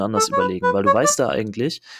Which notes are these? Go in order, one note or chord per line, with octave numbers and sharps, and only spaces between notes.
A4
C#5
B4
B4
C#5
D5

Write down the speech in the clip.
anders überlegen, weil du weißt da eigentlich,